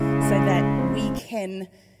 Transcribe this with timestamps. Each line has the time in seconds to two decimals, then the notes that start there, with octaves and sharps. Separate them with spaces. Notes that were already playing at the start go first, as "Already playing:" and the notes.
Already playing: C#3 G#3 E4
0.22 G#3
0.50 G#3
0.78 C4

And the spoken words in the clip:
So that we can